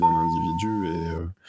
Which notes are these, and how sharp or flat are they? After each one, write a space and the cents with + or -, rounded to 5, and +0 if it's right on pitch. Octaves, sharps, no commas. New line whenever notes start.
A5 +45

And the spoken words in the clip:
d'un individu et euh,